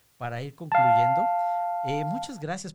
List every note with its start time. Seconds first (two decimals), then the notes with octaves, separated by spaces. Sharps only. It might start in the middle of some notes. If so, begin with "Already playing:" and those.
0.72 F5 A5